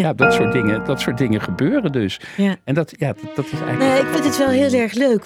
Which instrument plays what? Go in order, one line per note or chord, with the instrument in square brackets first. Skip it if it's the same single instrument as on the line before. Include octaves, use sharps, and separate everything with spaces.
[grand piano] B1 A#3 F5 F6 D#7
[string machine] D#4
[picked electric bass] D#3 [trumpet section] B3 F#4
[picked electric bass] G2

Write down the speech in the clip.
ja, dat soort, dingen, dat soort dingen gebeuren dus. Ja. En dat, ja, dat, dat is eigenlijk Nou, ik vind het wel heel erg leuk,